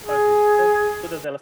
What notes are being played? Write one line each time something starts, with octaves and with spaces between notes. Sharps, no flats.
G#4